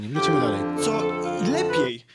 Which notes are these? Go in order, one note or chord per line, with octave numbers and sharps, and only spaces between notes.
F2 D3 F3 G4
F2 D3 F3 A4
A4
A4
F4
F2 D3 F3
A4
B4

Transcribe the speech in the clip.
nim. Lecimy dalej. Co lepiej.